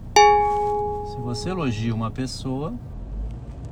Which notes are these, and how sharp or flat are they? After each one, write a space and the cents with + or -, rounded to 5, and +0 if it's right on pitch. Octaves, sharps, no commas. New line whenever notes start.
G#4 +0 G#5 +0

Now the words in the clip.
Se você elogia uma pessoa,